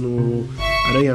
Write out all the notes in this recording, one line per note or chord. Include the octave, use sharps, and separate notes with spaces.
C3
G1 E5 C#6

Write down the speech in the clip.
no Aranha